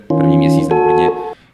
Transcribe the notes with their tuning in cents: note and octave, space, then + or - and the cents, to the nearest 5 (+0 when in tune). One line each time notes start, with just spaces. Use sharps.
D#3 +30 C#4 +5 F4 +0
F#4 -25 A4 +0 G#5 +25